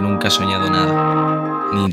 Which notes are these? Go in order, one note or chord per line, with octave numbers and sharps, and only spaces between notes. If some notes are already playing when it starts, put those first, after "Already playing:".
Already playing: G3 D#4
A#3
G#4
D#4
D#3 G#4
D#4
C4
D#4
C4
G#4
G4